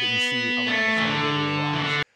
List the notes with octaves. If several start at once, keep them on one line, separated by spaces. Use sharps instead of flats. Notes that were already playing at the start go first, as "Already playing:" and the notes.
Already playing: B3
A3
E3
D3
E3
D3